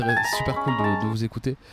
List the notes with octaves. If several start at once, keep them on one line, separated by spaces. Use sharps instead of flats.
G5
G#5
A5
A#5
G#3 B5
B5
C#4
A#5
G#3
A5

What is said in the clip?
super cool de, de vous écouter.